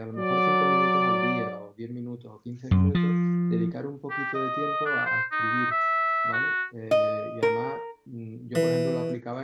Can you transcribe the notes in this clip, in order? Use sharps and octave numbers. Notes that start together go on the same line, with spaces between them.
F#3 D5
F#2
F3
G4
D#5
D4
C5
D#4
E5
F#4
D#5
A#4
E3